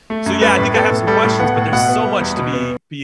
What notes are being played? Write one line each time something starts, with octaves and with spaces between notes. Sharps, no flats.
A3
F#2
G3 B4
A2
B3 A4
A2
G3 A4
A2
B3 F#5
A2
B2 F#5
B3
G3
E2
B2
B3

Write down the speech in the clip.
So yeah, I think I have some questions, but there's so much to be be